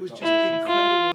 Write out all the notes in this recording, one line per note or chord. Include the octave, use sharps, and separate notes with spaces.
E4
F4